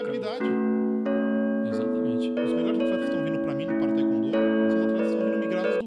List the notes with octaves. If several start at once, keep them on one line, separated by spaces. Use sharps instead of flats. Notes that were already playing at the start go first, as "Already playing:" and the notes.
Already playing: D4 A4 B4
A3 C#4 F#4
A3 C#4 F#4 C#5
B3 E4 A4
B3 E4 A4 B4 D5
C#5
A3 C#4 E4
A3 C#4 E4
A3 C#4 E4 A4 C#5
A3 C#4 E4 A4 B4 D5
C#5
C#5
F#4 A4 B4 D5